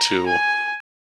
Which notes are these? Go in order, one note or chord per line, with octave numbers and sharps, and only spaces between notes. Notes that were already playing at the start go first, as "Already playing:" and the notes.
Already playing: A#5
G#5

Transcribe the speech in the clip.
to,